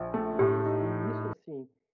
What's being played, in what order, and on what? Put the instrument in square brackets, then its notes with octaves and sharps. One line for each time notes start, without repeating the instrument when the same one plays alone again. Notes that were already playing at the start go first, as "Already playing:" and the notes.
Already playing: [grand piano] A#1 F3
A3
[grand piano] A2 [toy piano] G4
[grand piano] D#4